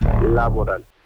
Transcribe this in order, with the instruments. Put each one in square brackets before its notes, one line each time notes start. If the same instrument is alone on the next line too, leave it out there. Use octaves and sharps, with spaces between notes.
[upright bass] D1 A#1